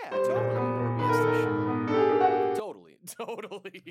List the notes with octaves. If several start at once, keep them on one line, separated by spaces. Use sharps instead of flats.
G3 C5
A#2
B3
A#2
D#3 B4
A#4
D#3 A4
A#4
G#2
B3
D4 A4
G4
G#4
A#3 G4
F#4
A#3 G4